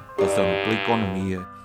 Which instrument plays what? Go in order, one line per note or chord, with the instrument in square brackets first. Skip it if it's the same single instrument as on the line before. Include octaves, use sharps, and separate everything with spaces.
[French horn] G2 [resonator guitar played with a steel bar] D#4 D5 [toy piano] G4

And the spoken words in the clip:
passando pela economia